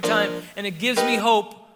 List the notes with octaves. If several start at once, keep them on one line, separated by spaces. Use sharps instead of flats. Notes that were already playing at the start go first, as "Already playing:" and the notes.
F3 A#3 D4
A#3 D#4 G4 B4